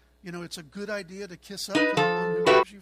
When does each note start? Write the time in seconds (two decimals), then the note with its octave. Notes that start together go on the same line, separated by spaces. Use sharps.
1.75 D#4 B4
1.97 F3 A4
2.46 F#4 G4 A4 B4 E5